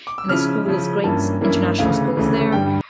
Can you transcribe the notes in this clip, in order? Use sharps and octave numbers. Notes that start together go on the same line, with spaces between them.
D6
E6
C#3 F3 C#4 E4 F6
C#3 F3 C#4 E4
G2 E3 A#3 C#4 E4 A5
G2 E3 A#3 C#4 E4
D2 C#3 E3 A3 C#4 F5
D2 C#3 E3 A3 C#4
G2 D3 G3 G5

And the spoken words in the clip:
and there's schools, great international schools there.